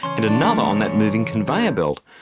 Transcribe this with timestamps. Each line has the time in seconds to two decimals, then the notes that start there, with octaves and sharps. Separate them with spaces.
0.03 C#3 E3 C#4 C6
0.26 D4
0.44 A3 F6
0.62 G#2 C#5
1.43 G2